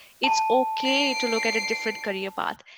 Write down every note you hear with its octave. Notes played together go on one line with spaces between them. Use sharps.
A5
C7 D7